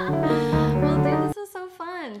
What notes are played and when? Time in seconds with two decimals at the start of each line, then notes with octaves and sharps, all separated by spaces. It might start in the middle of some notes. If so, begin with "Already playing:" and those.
Already playing: F#3
0.08 D3 E4
0.23 D#4
0.30 A#3
0.52 D2 D#4
0.75 F#3
0.82 D4
0.97 D3
1.05 D4
1.12 D#4